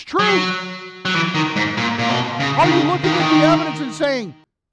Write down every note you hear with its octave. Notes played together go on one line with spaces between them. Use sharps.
F#3
F#3
E3
D#3
G#2
A#2
A#2
B2
C#3
D#3
C#3
D#3
E3
D#3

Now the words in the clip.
true? Are you looking at the evidence and saying,